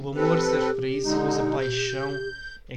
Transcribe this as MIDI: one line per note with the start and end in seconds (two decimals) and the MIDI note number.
0.16 0.71 60
0.16 2.28 67
0.16 0.71 69
0.16 0.71 71
1.05 1.56 50
1.05 1.56 56
1.05 1.56 63
1.61 2.56 91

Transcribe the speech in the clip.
o amor serve para isso e depois a paixão é